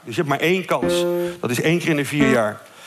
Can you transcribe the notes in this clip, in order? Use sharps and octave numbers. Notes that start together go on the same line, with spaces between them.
F3
A3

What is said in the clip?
Dus je hebt maar één kans. Dat is één keer in de vier jaar.